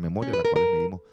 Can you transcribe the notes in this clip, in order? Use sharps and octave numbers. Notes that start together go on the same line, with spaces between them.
C#4
B4
A#4
A#4